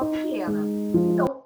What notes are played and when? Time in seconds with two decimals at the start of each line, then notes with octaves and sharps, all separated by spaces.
0.01 D#4
0.47 G#3
0.94 F3